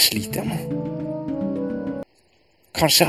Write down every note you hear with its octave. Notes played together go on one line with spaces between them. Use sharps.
A3
C#3
E3
D4
D#4
D#4
C#4
G3
B4
A#3
C#4